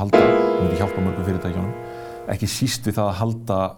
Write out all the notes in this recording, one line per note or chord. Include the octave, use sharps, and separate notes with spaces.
G#3 A#3 B3 E4 F4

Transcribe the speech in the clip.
halda. Það myndi hjálpa mörgum fyrirtækjónum. Ekki síst við það að halda